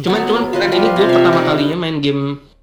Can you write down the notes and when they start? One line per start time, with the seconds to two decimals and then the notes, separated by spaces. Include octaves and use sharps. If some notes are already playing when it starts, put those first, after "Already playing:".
0.07 F#3 B3
0.53 F4 B4 D#5
0.72 F3 G3 F4
0.96 C3
1.09 E5 F5
1.33 D#4 B4 D5